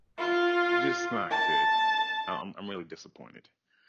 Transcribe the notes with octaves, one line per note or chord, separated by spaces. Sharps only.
F4
A5